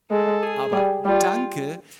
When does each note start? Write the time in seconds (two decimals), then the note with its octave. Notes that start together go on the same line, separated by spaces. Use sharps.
0.11 G#3 A4
0.42 G#4
0.73 G3
1.05 G3 F4